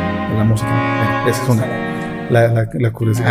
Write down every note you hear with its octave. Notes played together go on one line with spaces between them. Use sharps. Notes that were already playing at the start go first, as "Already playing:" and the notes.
Already playing: F#2 F3 G#3 C4 D#4
A#2 G#3 C#4
D#3 F#3 A#3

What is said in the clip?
en la música. Bueno, esa es una. La, la, la curiosidad.